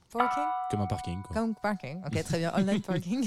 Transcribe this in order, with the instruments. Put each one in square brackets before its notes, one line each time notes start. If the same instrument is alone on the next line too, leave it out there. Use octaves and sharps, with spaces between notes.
[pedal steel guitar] F#5 B5 D6 E6 F6